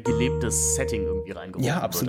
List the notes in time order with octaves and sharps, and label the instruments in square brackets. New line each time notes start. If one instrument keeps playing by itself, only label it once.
[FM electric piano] D#2 A#4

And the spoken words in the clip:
gelebtes Setting irgendwie reingeworfen ja, absolut.